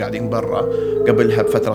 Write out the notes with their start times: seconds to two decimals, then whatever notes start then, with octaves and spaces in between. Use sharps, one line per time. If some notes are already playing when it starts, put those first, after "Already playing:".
Already playing: B4
0.35 A#4
0.48 B4
0.60 A#4
0.71 A4
0.85 G#4
0.96 G#4
1.09 A4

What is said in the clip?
قاعدين برا. قبلها بفترة